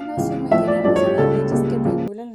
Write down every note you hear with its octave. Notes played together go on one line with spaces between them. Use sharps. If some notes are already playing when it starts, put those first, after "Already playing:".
Already playing: F5
C#2 C#3 E3
A1 A2 F3 E5
D5
A1 G2 F3 A3 D5
C#5
G4
C#2 C#3 G3 A4
C#2 C#3 G3 A#3
C#3 F3 A#3